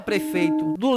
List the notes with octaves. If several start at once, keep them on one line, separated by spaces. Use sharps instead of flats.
D#4
D#4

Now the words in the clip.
prefeito, do